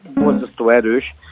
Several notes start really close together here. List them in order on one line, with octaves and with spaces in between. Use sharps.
C#4 G#3 B3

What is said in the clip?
borzasztó erős